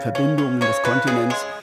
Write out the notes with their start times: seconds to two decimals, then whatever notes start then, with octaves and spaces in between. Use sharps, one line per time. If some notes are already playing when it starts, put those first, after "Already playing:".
Already playing: C#3
0.15 C#4
0.38 C#4
0.61 C#3 C#5
0.85 C#3 B4
1.07 C#3 G#4
1.30 G#3 G#4